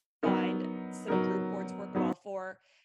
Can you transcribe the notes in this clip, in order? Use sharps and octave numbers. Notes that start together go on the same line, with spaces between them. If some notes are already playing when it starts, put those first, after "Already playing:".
F#3 B3 D#4 A#4
F#3 B3 D#4 A#4
F#3 B3 D#4